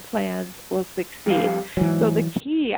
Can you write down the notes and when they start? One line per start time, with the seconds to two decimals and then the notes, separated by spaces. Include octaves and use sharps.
1.26 F2 G3 F5
1.77 G#2 E3 F#3